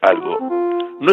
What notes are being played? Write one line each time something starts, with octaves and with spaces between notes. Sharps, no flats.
E4
F#4
A4
C4
F4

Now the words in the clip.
algo, no